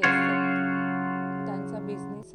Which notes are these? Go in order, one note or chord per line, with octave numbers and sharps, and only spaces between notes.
C#3 F#3 F4 F#4 C#5